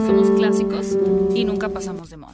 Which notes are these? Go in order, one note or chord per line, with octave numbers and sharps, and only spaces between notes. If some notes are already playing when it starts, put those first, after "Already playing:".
Already playing: A3
G3
G3
F#3
G3